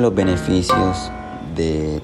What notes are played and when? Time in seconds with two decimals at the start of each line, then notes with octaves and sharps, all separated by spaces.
0.18 D#3 A3
0.69 F1 C5 F#5 D6